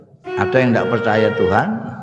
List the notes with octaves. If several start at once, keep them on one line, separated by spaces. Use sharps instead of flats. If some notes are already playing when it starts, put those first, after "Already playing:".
F#4
A#4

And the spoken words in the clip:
Ada yang tidak percaya Tuhan,